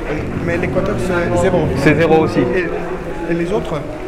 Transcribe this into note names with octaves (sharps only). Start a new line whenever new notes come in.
F#1
F2 C#3
F#1
F2 C#3
B1
A#2 F#3
B1
A#2 F#3
F1
D#2 C#3
F1
D#2 C#3
G#2
F#3 B3 F4 B4
G#2
F#3 B3 F4 B4